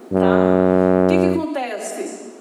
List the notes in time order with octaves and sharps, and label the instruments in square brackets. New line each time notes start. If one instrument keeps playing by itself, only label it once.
[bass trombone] F#2